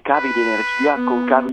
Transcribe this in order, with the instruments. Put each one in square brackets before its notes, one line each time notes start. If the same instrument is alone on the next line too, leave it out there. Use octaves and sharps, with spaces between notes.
[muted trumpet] B4
[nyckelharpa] B3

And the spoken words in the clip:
cavi di energia con cavi